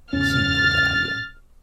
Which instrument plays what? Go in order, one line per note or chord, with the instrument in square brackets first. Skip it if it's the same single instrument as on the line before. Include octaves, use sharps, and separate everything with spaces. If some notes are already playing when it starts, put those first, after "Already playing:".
[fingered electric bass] E2 G#2 C#3 [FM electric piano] C#4 [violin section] F6 A6